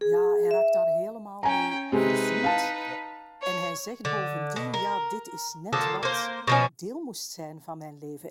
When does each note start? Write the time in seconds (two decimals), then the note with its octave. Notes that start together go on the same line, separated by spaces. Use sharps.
0.01 G#4
0.51 E5
1.43 C#4 G5 G#5 A#5
1.92 C3 G#3 D#4 B4
2.44 F5 A5
3.42 C#5
4.05 D3
4.56 B2
4.74 A#4
5.73 D3 F3 A#3 A4
6.03 A#3 C5
6.47 B2 F3 C#4